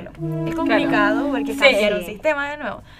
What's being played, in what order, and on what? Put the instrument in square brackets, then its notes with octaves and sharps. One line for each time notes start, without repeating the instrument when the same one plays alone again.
[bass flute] D#3 [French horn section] E4
[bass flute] C#4